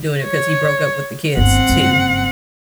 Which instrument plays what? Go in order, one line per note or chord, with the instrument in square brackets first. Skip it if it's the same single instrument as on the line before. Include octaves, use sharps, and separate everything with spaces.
[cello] C#5
[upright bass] G1 D#2 [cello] C4 F#5
[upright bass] F#1 G2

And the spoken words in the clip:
doing it because he broke up with the kids too.